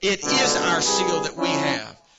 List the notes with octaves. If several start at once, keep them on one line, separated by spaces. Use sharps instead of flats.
C#2 B2 D3
C2 G3 G#4 B4
F3 C#4 D4 E4